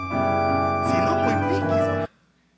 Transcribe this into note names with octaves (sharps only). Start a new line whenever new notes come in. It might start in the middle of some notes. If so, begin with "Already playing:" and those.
Already playing: F#2 D6
C#3 G3 B3 E4
F#2
C#3 G3 B3 E4
G2 G5
B4
E3 A#3
E5
D5